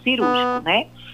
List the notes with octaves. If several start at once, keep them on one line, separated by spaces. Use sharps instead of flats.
B3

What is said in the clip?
cirúrgico, né?